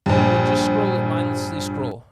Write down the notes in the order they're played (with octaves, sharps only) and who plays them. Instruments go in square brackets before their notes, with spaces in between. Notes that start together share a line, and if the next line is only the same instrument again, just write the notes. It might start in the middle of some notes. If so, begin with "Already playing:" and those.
[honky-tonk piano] A#1 G2